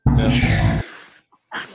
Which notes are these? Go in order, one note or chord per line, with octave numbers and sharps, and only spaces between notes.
B1 C#3 A#3 B3
G1 A2 C3 E3
A1